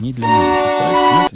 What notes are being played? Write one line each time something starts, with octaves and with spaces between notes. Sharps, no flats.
D4 F#4 A#5
B5